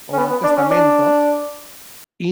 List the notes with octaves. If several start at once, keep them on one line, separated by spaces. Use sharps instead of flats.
C#4
B3
B3
D4
C#4
D4